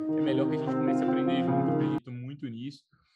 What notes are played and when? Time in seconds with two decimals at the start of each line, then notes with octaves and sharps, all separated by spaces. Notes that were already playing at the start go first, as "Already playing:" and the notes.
Already playing: D#4
0.09 D#3
0.28 C3
0.48 D#3
0.67 C4
0.87 F4
1.08 C4
1.27 F3
1.47 C#3
1.67 D#3